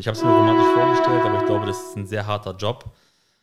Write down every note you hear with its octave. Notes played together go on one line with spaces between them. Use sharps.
E4 F#4